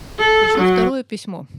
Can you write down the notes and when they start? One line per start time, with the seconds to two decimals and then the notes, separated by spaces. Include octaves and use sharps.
0.20 A4
0.57 F#3